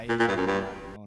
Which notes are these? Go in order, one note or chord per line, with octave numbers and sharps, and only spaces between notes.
A#2
A#2
G2
F#2
G2